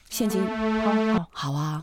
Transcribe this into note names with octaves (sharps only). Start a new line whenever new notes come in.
A3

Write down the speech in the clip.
现金好好好啊！